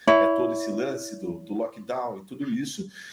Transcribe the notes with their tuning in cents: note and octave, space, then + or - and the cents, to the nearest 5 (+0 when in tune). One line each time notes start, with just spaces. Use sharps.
E4 +0 C#5 +25